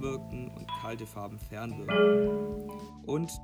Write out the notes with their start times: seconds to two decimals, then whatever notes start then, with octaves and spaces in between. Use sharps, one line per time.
0.69 B5
1.89 F#3 G#3 G#4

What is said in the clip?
wirken und kalte Farben fern wirken. Und